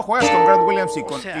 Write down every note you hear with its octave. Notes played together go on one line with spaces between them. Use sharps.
A#3 D4 D#4 A4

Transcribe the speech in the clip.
Juegas con Grant Williams y con,